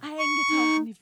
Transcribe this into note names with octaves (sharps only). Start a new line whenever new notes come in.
C#6
D#4